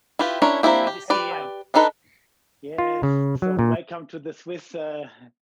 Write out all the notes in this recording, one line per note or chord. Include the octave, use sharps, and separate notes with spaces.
E4 F4 G4 B4
C#4 D4 E4 A#4 C#5
A#3 C4 D4 E4 G4
G4
G4 B4 D5
B3 D4 D#4 A4 B4
F4
C#3
F#3
A#2